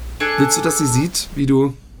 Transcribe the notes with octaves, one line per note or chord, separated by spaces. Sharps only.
D4 G#4 A4 G#5